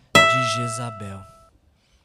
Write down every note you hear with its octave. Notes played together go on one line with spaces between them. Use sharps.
E5